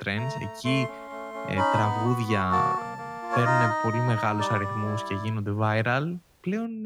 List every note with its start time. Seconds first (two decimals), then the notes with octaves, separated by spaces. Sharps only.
0.17 A3 A#5
0.41 A3
0.64 A3 C6
0.88 C#4
1.11 A3
1.34 C#4
1.57 D#4 B5
1.81 B3
2.05 F#4
2.28 F#4
2.52 A#3 A5
2.76 A#3
2.98 A#3
3.22 F4
3.32 C#5
3.38 D5
3.45 D#4 D#5
3.69 D#4
3.92 D#4
4.15 D#4
4.40 G3 D5
4.62 G3
4.85 E4